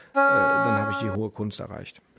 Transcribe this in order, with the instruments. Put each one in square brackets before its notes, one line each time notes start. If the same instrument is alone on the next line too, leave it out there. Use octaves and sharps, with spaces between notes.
[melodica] C#4